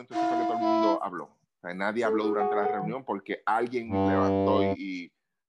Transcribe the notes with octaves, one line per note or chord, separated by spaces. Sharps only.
E4 F5
E4
C#4 A4
D4 F#4 G#4 A4
F#4 F#5 G#5
A4 B4 F#5
E3
G2